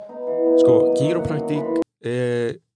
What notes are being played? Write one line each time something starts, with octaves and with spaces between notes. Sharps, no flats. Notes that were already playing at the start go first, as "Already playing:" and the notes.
Already playing: G#3
B3 D#4
E3
B3 D#4
F#2 D#5
D#3 A#3
F#2 E5
D#3 A#3 F#5
F#2 G#5
E3 G#3 B5